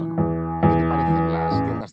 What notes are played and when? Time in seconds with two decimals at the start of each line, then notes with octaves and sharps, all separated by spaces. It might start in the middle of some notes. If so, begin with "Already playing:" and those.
Already playing: E3
0.18 E2
0.63 E2
1.08 E3
1.51 A1